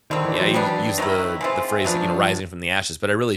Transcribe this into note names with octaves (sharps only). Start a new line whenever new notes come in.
D3 D#3 G3 C4
E3
F#3
G3 B3 D4
D#3 F#3 B3 E4
E3 G#3 C4 F4
F3 F#3 B3 D4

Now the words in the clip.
I use the the phrase that you know, rising from the ashes, but I really